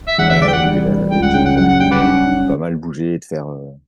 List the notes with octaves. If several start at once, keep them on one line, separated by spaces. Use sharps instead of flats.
E5
E2 F#5
E5
E2 D5
G5
F#5
G3
G3
C#2 G5
F#5
C#3 G5
F#5
F#2 F#5
F#5
G3 G5
B4 D5 F#5
C#4
C#4